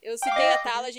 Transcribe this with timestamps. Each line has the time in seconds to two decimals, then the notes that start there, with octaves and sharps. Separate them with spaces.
0.22 G5
0.27 F5
0.32 D6
0.36 D#5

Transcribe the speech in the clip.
Eu citei Deixa, a Tala, deixa.